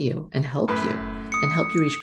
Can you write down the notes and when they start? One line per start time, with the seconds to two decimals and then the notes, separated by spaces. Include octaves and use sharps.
0.68 F#2 A2 B4
1.32 D#6 C#7